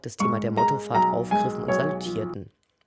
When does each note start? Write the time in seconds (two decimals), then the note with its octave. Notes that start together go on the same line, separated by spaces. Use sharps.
0.20 G#2 C#6
0.57 G#3 A#5
0.94 B1 A#5
1.31 G#3 G#5
1.68 B1 C#5
2.06 F3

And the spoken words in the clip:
das Thema der Mottofahrt aufgriffen und salutierten.